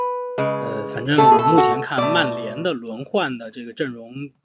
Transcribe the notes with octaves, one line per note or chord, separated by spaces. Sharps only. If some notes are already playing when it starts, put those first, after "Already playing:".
Already playing: B4
C#3 G#3
B2 A3 A4
G#4
A4
F#4
B2 A3 D5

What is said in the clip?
呃，反正我目前看曼联的轮换的这个阵容